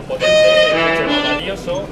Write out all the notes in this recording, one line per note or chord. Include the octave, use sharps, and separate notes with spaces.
D#5
E3
D4